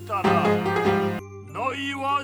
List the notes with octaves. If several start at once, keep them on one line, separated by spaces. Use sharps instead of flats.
G#2 F3 G3 G4
G#3 G#4
G4
G#4
G#2 F3 G3 G4